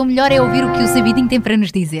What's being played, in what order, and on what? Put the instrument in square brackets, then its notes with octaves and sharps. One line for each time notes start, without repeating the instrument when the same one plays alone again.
[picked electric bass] C#2 D3 [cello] B2 [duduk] C4 [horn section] F4